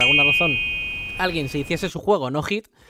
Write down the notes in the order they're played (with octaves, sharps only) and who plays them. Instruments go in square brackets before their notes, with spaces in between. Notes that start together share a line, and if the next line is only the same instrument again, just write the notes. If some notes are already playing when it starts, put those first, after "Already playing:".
[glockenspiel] C#7 D#7 F7 G7